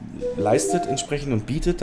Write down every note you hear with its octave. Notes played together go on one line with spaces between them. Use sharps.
B4
D#4
G4
F5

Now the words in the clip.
leistet entsprechend und bietet.